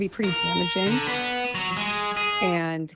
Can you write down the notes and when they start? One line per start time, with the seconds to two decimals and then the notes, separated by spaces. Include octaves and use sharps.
0.24 A#4
0.87 D3
1.07 B3
1.55 F#3
1.77 G#3
2.17 G#4